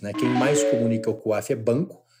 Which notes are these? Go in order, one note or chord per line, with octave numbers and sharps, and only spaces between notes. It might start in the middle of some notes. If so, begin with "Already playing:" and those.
D#4
D4
F#5
A4
C#5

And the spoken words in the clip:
Né? Quem mais comunica ao COAF é banco,